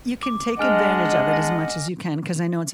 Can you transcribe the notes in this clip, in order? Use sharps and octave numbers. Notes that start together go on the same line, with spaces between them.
D6
G#3 D4 D#5 F#5 G#5 F6 F7
A#6